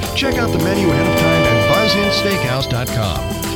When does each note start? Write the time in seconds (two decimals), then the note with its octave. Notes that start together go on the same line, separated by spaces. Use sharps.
0.23 E2
0.89 D5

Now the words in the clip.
Check out the menu ahead of time at buzzinsteakhouse.com.